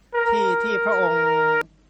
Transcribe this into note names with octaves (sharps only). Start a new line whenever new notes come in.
A#4